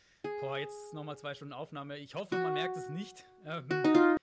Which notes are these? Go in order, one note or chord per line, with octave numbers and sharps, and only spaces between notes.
G#4
F#4
F#4
D#4
F4